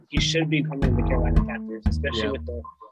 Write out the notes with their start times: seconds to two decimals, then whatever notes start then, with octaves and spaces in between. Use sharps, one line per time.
0.17 D#3
0.82 F#1 D#2
1.36 A3
1.86 D#2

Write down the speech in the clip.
He should be coming to the Carolina Panthers, especially yeah. with the